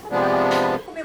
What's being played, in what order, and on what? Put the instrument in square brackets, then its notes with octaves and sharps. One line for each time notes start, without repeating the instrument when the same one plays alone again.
[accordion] C3 F3 G#3 B3 D4